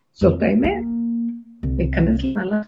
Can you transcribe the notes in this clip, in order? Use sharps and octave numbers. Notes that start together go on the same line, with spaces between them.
F2
A#3
C2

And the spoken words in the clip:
זאת האמת. להיכנס למהלך